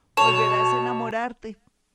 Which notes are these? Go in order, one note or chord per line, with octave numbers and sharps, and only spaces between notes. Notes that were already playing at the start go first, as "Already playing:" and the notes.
B2 C#5 A5 E7